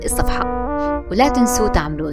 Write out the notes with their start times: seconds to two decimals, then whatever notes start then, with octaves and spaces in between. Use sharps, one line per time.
0.10 B3
0.67 D4
1.25 B3